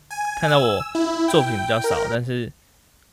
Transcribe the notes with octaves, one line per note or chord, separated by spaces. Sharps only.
G#5
E6
E4
G5
A#4